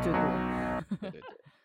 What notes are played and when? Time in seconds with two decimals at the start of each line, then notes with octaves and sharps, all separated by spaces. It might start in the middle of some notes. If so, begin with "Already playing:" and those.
Already playing: B1 B2 F#3
0.13 B1 B2 F#3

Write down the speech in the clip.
最多。对对对。